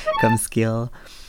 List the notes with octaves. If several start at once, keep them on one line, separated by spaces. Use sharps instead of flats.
D#5
C#6
A5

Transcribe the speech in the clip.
comme skill.